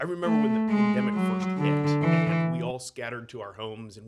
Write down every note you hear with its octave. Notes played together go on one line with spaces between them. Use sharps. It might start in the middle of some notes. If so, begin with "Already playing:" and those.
A3
G#3
F#3
D3
E3